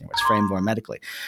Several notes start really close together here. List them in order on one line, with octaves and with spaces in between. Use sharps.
A#5 G#6 D6 C6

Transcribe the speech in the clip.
You know, it's framed more medically.